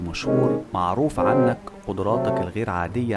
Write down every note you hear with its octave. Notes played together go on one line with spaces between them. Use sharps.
C3 D#3 G#3 C#4
G#1 G#2 F#3 C4 F#4
C3 F#3 A3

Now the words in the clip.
مشهور معروف عنك قدراتك الغير عادية